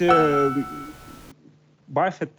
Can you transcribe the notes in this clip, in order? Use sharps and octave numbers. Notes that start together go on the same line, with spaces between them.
F#5 E6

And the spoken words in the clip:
э, Баффет,